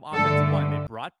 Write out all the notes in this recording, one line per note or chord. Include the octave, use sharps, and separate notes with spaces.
G2 D3 A3 A4